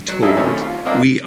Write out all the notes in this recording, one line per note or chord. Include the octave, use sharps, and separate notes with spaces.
F#3
A#3 C#4 D#4 E4 A4
D#2 A3 C4 C#4
F4
A#3 C4 D4 F4 A#4 D#5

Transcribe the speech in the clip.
told, we